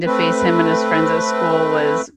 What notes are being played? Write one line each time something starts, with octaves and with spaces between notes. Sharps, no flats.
A3 C4 B4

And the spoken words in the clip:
to face him and his friends at school was